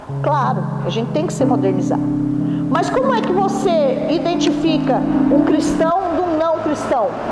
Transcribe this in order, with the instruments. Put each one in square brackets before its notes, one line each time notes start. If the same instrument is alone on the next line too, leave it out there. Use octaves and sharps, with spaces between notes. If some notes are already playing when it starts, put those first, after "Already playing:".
[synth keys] C#3
E3 G#3
C#3
E3 G#3
C3 C4 D4
E3 G#3
C3
E3 G#3
D3
F#3 A3
D3
F#3 A3
D#3
G#3 D4 E4
D#3 C4 D4
G#3 D4
D#4
C4 D4
D3 D4 E4
F#3 A#3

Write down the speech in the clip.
Claro, a gente tem que se modernizar. Mas como é que você identifica um cristão de um não cristão?